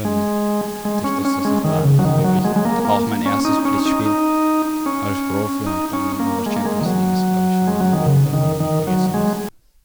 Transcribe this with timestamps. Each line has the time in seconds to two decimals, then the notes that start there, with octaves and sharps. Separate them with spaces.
0.05 G#3
0.85 G#3
1.04 C#4
1.25 C#4
1.45 G#3
1.64 D#3
1.84 C#3
1.99 F#3
2.05 D#3
2.25 F#3
2.45 G#3
2.56 G#3
2.65 A#3
2.85 A#3
3.26 C#4
3.45 D#4
3.65 C#4
3.86 D#4
4.06 D#4
4.86 C#4
5.67 D#4
5.93 C#4
6.20 A#3
6.46 G#3
6.56 A#3
6.65 G#3
6.81 D#3
6.86 F#3
7.67 G#3
7.81 F#3
7.93 D#3
8.07 C#3
8.33 D#3
8.60 D#3
8.87 F#3
9.14 G#3